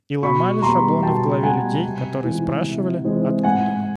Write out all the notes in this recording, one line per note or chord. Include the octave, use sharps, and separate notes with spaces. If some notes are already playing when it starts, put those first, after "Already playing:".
B2 B5 C#6
G3 B3 A#5 C6
B2 G5 A5
G3 B3 F#5 G#5
C3
E3 G#3 C4
C3
E3 G#3 C4
G#2 F#5 G#5